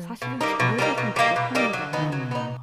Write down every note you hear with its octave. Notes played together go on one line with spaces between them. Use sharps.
B2
G3 A#3 D#4
B2
G3 A#3 D#4
B2
G3 A#3 D#4
B2
G3 A#3 D#4
F#3
B3 D#4
F#3
B3 D#4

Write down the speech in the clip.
사실은 자료가 좀 부족합니다. 아.